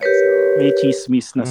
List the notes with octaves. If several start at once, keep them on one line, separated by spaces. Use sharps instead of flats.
G4 A#4 B4 C#5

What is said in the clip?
So, may chismis na Mm.